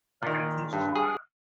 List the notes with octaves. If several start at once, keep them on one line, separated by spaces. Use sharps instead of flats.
A#2 D#3
G2
G#4